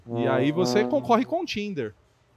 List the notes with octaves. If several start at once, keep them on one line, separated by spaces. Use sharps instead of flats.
A#2
B2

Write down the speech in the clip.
E aí você concorre com o Tinder.